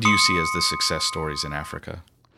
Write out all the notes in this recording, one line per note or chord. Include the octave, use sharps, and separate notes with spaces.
C6 D#6 C#7